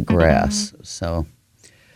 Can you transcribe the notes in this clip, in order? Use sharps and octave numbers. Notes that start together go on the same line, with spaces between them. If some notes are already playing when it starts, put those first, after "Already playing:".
A3
F3
G#3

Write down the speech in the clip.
grass. So,